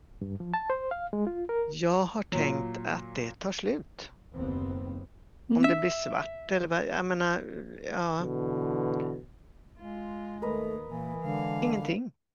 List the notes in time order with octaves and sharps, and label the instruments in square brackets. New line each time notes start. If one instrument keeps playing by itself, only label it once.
[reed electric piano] G2
F3
A5
C5
F5
G#3
F4
A#4
[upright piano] A#2 F#3
[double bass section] F#1 D#2 B3 C4
[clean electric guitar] E5
[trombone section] B2 D3 E3
[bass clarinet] G#3 [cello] F4
[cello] D#2 [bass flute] A3 [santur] A#4 B4 D#5
[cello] A#2 [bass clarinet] E3 [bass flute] A#3
[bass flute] D3 [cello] G#3 F5